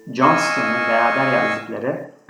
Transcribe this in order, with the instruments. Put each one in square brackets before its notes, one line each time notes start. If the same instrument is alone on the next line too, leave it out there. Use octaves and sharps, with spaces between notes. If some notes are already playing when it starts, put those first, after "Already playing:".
[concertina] D#5 F5 G#5 C#6 E6